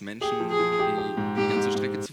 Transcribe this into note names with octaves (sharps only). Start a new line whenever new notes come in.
G4 G#4
F3
G#4
F3
G4
G4
G#2
G#2 G4
G#2
G#2